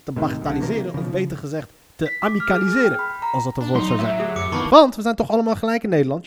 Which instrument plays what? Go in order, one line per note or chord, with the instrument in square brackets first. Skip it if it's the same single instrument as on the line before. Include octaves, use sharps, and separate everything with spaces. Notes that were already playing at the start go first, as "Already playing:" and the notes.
[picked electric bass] A2 C3 D#3
B1 D3
C3 E3 A#3
C#3 F3
[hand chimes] B6
D6
F6
G#4
F6
G5
B5
A#5
[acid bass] D4
[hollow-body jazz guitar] F#3 C6 [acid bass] D#4
[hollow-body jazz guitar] A2 [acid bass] F#3 [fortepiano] E5
[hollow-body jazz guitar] D2 G4 G#4
[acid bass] F#2 [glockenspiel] D6 C#7
[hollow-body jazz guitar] D#3 E3 B3 [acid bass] A#3 [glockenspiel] A5 B5 C#6